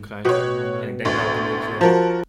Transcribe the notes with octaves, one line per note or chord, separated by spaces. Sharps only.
B2 F#4 G4 C#5
A1 D2
F3 F#4 A#4 A5